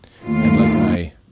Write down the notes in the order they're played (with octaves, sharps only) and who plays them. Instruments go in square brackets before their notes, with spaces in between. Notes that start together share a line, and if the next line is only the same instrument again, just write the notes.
[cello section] D#2 A2 F4